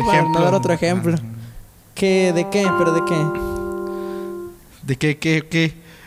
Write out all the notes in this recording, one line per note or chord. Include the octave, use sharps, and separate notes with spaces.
A#5
G3
F4 C6 F6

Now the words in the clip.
El Para no dar otro ejemplo. Ah. ¿Que ¿De qué? ¿Pero de qué? ¿De qué, qué, qué?